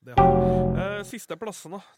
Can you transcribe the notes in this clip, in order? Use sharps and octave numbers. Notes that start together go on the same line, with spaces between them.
F1 F#3 G4